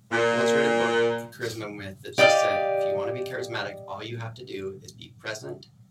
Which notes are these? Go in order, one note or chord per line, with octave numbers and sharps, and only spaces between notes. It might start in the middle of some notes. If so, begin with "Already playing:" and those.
A#2
G4 D5 D#5 F5